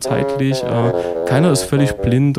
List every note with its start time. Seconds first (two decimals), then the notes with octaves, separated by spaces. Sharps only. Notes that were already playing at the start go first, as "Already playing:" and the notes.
0.04 C3
0.08 C#3
0.50 C3
0.61 B2
0.71 A#2
0.81 F#2
0.92 F2
1.03 F2
1.14 E2
1.23 F2
1.34 F#2
1.77 G#2
1.98 G2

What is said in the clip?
zeitlich. Äh, keiner ist völlig blind